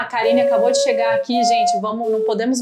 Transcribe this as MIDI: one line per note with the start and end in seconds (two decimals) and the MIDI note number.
0.24 1.20 73
1.33 1.77 77
2.04 2.30 69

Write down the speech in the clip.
a Karine acabou de chegar aqui, gente, vamos, não podemos